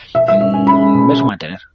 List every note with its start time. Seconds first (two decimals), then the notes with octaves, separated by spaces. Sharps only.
0.14 B2 E5
0.28 E5
0.41 C#4 E5
0.54 G#5
0.67 G#3 B5
0.94 B2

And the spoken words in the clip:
Mm, es un mantener.